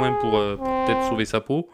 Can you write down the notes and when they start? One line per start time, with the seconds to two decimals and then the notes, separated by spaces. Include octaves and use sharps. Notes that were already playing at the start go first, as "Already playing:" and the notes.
Already playing: G#4
0.59 C4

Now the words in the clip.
même pour, pour peut-être sauver sa peau.